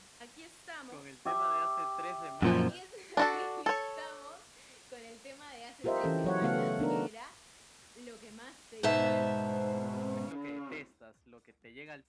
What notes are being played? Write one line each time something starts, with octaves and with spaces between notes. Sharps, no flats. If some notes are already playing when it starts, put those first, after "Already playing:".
G4 E5
F#2 A#2 F3
D4 F#4 A4
A4 C#5
F4 G4 A#4 C5 D#5 E5
E3 C#4 G4 A4
F#3 C#5 F#5
C#3 A3 B3 A4 F5 F#5
B3 D4 D#4 A#4
G#2 B2 B3 C5 E5 A5